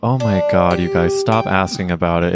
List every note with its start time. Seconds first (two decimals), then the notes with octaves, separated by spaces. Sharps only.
0.20 D4
0.71 G4
1.32 G5